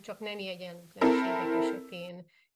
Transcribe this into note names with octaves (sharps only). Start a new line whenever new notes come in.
C4 E4 A4 A#4